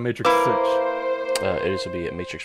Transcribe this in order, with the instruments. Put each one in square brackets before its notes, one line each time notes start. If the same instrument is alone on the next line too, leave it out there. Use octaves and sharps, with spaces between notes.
[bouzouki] A#3 [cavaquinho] E4 D6 [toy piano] B4 [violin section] C5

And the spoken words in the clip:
matrix search? Uh, it is to be a matrix